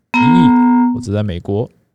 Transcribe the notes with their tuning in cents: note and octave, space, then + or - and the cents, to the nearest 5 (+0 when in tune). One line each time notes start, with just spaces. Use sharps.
B3 +0 A#5 -5